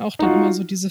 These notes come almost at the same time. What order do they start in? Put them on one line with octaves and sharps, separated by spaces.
D#4 F#4 F4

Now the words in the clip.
auch dann immer so diese